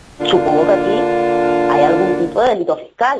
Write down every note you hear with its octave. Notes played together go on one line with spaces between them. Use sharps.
D3 A#3 D4 F4